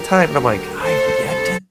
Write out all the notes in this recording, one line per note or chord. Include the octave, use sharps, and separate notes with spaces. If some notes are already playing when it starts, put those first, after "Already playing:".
Already playing: G4 A#4
D2 D3 F#3
A2 A3 A4 C5
D2 C3 G3 A4 C5